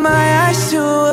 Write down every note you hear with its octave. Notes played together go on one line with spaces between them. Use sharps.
B2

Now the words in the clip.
my eyes to a